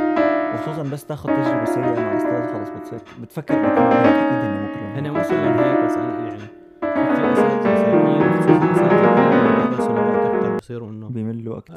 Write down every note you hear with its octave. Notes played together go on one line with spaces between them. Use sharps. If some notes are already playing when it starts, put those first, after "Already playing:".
Already playing: D#4 F4
D4 E4
C#4 D#4
D4 E4
D#4 F4
D#4 F4
E4 F#4
D#4 F4
D4 E4
C#4 D#4
C4 D4
A#3 C4
C4 D4
C#4 D#4
D4 E4
E4 F#4
D#4 F4
D4 E4
D#4 F4
D4 E4
C#4 D#4
D4
B3 C#4
A3 B3
G#3 A#3
G3 A3
D#3 F3
E3 F#3
D#3 F3
E3 F#3
F3 G3
F#3 G#3
G#3 A#3
A#3 C4
B3 C#4
A3 B3
A3 B3
G#3 A#3
G#3 A#3
G#3 A#3
F#3 G#3